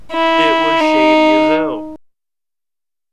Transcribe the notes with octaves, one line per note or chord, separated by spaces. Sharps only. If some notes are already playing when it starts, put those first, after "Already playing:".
E4
D#4